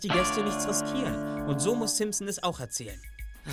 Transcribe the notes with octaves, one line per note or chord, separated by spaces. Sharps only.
D3 A3 E4 F4 C#5 D5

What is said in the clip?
die Gäste nichts riskieren. Und so muss Simpson es auch erzählen.